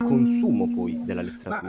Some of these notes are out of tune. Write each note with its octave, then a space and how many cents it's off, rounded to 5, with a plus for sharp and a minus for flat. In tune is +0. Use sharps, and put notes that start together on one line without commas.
A#3 +40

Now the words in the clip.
consumo poi della letteratura.